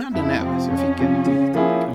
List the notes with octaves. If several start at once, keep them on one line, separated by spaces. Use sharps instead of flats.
F2 E4
C3 F3 C4
F2 C#4
C3 F3
C#3
F3 A#3 E4 G#4